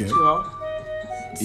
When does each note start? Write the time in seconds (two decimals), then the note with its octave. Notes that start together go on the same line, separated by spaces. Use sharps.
0.12 D6
0.60 D#5
0.84 D#5
1.10 F#5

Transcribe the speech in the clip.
tu vois. C'est